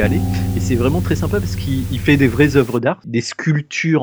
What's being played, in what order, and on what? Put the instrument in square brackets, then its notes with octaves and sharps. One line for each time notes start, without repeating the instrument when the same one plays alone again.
[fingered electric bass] E1 G2 F#3 C4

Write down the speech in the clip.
allé. Et c'est vraiment très sympa parce qu'il il fait des vraies œuvres d'art, des sculptures